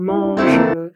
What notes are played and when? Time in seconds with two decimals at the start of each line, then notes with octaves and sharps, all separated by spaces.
0.08 E4
0.23 D4
0.37 F2 D3 A3 C4 E4 A4
0.52 A#3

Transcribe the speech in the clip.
mange,